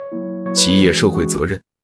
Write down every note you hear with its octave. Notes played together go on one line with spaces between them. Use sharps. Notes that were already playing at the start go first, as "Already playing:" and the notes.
Already playing: C#5
F#3 A#3 E4
F#3 A#3 E4 C#5
B4
G#4
E3 G#3 C#4 F#4
G#4
E3 G#3 C#4 F#4